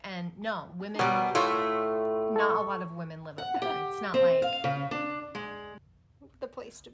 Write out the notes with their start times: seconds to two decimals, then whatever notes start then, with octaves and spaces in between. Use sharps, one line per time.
0.99 B2 G3 F#4 A#4 C#5
1.35 A2 A3 F4 C#5 C6
2.36 A4 C#6
3.38 F#5
3.62 G4
4.14 C4
4.42 F5
4.64 C#3
4.91 D4
5.35 G#3